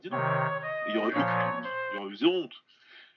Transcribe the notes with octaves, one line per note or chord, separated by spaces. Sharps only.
C3 D#3 C#5
D#5
A#2 F3 C#5
C5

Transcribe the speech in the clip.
dit non, moi. Et il y aurait eu honte. Il y aurait eu zéro honte.